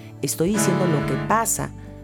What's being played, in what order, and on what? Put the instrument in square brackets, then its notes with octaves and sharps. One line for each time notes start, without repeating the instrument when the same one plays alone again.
[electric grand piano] D3 G#3 A3 D4 E4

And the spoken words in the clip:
estoy diciendo lo que pasa